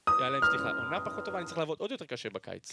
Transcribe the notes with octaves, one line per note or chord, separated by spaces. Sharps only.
D#6
F6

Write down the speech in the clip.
היה להם, סליחה, עונה פחות טובה, אני צריך לעבוד עוד יותר קשה בקיץ.